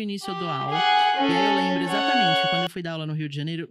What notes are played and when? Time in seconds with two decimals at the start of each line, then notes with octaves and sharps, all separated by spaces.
0.23 G4
0.70 G#4 F#5
1.16 C#4 A4
1.86 C#5 F#5